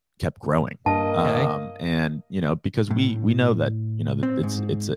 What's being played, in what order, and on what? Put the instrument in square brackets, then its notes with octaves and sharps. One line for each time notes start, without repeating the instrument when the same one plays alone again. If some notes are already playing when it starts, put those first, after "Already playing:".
[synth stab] G2 [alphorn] A#3 [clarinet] D#5 [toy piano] A5
[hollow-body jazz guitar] A2
C4
G#2